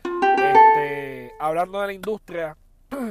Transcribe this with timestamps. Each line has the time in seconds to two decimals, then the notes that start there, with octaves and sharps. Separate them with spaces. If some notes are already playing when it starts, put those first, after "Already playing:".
0.05 F4
0.22 G4
0.37 G4
0.55 A4